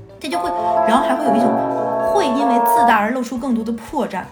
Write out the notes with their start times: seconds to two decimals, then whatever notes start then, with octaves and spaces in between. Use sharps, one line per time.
0.32 F3
0.57 A3
0.77 E4
0.98 G5
1.26 C#3
1.40 B2
1.78 A3
1.99 C#5
2.27 A5
2.39 A#3
2.76 A#3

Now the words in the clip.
这就会，然后还会有一种会因为自大而露出更多的破绽。